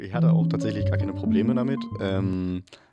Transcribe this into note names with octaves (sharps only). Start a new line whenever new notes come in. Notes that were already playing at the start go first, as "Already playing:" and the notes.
E3
C#4
C#5
G2
D4
A3
A#3
C6
G#2
A2